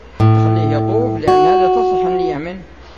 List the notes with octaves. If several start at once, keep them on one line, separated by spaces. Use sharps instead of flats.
A2
F#4